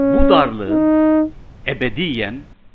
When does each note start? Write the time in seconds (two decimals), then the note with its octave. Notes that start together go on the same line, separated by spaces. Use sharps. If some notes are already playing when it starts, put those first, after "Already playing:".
Already playing: C#4
0.69 D#4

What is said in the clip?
bu darlığın ebediyen